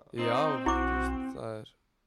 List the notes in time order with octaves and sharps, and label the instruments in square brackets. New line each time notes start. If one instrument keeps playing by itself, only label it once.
[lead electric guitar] C4 [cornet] D#4
[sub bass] B1 [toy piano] E4 D6 [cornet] F#4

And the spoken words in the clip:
Já, þú veist, það er,